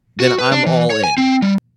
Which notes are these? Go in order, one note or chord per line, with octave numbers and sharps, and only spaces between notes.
F#4
B4
D4
E3
C#5
G#5
C4
G3